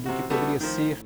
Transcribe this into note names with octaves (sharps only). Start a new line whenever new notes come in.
C3 F#4
G3 A3 B3 F#4 A4
D#3 F3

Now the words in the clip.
do que poderia ser